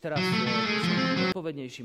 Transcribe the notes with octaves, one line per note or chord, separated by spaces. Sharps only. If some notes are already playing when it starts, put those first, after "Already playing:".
F#3
A3
A3
G#3
F3
C4
F#3